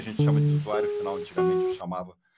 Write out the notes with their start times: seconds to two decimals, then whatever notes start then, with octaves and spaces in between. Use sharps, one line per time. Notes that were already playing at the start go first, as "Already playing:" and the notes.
0.19 D3
0.73 G#4
1.38 F#4